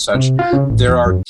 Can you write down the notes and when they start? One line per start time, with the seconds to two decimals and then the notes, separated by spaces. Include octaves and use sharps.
0.15 C3
0.39 F4
0.53 C#3
0.70 A1
0.88 E2
1.06 F#2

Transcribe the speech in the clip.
such, there are